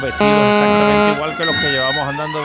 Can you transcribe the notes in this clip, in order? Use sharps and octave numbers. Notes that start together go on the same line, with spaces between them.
G#3
A#6